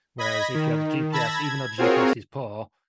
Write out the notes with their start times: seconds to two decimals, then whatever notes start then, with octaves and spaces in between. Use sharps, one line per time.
0.18 D#5 B5 G#6 A#6 B6
0.54 D#3
1.12 A5 B5 E6 G#6 A#6
1.43 G#6
1.78 C4 F4 F#4 G#4 A#4 C#5